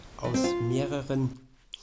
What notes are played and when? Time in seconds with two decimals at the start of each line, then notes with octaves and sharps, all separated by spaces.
0.24 E3
0.34 C4
0.44 F4